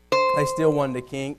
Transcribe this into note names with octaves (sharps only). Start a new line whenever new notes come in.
C5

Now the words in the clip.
They still wanted a king.